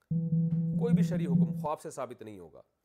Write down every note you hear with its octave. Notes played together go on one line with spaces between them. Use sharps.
E3
E3
E3
F3
E3
F3
E3